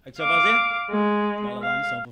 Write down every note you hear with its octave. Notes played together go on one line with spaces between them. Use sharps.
F5 D6
G#3
F5